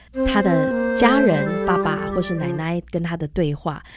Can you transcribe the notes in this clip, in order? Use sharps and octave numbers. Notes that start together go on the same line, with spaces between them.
C4 C5
C4
A#3
A3
G3 C5
A4
G4
F4
A4
G4
D5
F3 C5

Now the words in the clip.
他的家人、爸爸或是奶奶跟他的对话。